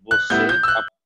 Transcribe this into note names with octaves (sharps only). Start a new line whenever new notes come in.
F#6
A2 G3 B3 E4 G6
G6
E6
F#6